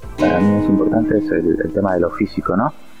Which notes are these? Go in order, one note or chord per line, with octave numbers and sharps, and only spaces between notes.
D#3 G#3 B3 D#4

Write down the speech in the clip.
para mí es importante es el, tema de lo físico, ¿no?